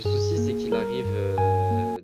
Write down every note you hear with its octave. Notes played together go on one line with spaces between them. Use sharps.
G2 G#4
A#3
G3 A#4
G2
G2 G#5
A#3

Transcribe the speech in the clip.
souci, c'est qu'il arrive euh,